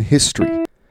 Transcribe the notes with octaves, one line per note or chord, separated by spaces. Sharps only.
E4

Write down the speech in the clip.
history,